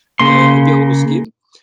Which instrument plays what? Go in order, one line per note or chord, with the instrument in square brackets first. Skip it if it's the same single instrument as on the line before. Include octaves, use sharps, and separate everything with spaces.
[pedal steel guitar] C#3 A#3 C6